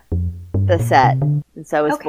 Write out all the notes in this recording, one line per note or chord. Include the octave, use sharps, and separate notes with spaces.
F2
G2
A#2
C3
D3